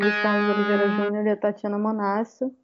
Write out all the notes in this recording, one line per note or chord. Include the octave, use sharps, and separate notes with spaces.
G#3